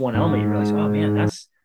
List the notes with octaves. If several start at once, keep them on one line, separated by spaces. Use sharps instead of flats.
G#2